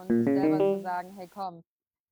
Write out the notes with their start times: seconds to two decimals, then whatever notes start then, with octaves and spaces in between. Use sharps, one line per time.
0.10 A#2
0.27 C#3
0.43 D#3
0.60 G3